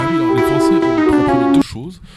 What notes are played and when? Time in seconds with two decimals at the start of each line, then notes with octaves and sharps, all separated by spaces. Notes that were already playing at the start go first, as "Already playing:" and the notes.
Already playing: E4
0.29 G4
0.37 E4 F#4
0.60 G4
0.82 E4 G4
0.98 D#4
1.06 F#4
1.13 D4
1.28 C#4 F4